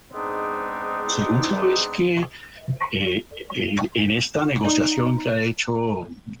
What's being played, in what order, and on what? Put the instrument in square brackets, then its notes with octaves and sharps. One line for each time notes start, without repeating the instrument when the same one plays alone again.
[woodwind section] G#2 G#3 B3 C4 D4 D#4
[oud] D#4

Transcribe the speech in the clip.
Segundo es que eh, en, esta negociación que ha hecho